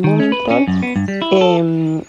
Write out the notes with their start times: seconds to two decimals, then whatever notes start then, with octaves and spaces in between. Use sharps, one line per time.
0.04 D#3
0.20 C#4
0.32 B4
0.51 C#4
0.68 F#2
0.82 B3
0.96 G2
1.08 G3
1.22 E4
1.41 A4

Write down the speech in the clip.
Moomin Troll, eh,